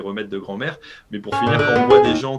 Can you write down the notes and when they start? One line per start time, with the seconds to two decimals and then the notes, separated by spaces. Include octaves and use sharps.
1.32 C#4
1.47 A#2
1.59 D3
1.76 B3
1.90 G#4
2.04 D#2